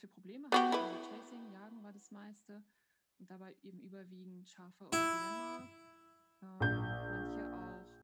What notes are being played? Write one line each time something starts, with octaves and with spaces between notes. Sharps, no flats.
B3 F#4 G4
E4 B4
E4
A#1 G6